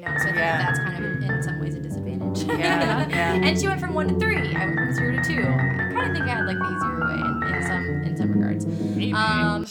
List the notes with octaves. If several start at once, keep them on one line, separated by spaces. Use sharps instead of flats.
D2 A#6
A6
E3 A#6
D2 A6
A6
C3 G#6
D2 G#6
F3
D2
C3
D2 A6
E3
D2
C#3
G2
F#3
G2
D#3
D2
F3
D2
C#3
F2 B6
F#3
F2
D3
F2
F#3
F2
D3
D2 B6
E3 A#6
D2
A6
C3
E2 A#6
E3
A#6
E2
B6
C3
F#2 A#6
F#3
A6
F#2
G#6
D3
G2 G6
F#3
F#6
G2
D#3 C#6
D#2 E6
E3 F6
D#2
E6
C#3
F2 A#6
F3 B6
A#6
F2
D3
E3
G#2
G#2
E3
E3
G#2
G#2
E3
E2
E3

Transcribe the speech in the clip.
know? So I think Yeah. that that's kind of in some ways a disadvantage. Yeah, yeah. and she went from one to three. I went from zero to two. I kind of think I had like the easier way in, in some in some regards. Maybe. Um,